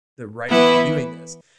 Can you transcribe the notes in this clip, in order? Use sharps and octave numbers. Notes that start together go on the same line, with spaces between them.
E3 B3 E4 B4